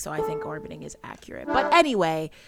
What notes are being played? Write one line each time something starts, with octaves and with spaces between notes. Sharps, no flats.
A4
G3 D4 E4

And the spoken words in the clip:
So I think orbiting is accurate. But anyway,